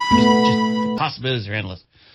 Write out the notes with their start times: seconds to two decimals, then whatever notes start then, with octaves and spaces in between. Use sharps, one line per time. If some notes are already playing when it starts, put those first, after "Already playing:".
Already playing: B5
0.11 A3 B3